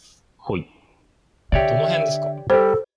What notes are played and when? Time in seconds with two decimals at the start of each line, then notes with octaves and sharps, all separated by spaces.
1.52 D3 G4 C#5 D5 E5
2.50 G3 G4 A4 C5